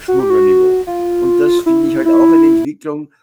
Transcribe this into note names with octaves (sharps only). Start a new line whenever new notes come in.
F#4
G4
F#4
F4
E4
E4